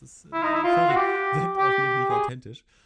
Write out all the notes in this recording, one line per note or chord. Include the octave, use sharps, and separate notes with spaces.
E4
D#4
E4
F4
F#4
G4
G4
G#4